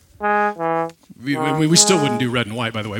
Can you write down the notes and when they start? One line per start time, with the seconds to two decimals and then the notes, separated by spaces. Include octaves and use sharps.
0.22 G#3
0.58 E3
1.33 D#3
1.69 G#3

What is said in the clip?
we, we, still wouldn't do red and white, by the way.